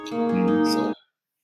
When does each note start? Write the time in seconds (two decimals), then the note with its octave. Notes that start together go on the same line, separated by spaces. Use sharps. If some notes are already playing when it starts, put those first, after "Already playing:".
Already playing: D#4 G#4 C#5
0.11 A#3
0.29 G#4
0.48 D#4
0.66 G#3